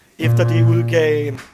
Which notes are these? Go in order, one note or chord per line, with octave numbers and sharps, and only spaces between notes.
A#2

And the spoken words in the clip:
efter de udgav,